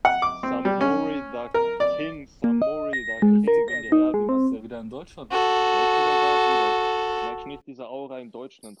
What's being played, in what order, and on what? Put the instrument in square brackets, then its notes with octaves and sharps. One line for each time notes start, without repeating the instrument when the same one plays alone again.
[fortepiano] F#5
D6
C4
G3
C#4
A#4
D5
[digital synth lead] A#3
D#5
A#6
G#3
A#4
A#6
D#4
G#3
C4
[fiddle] F#4 A4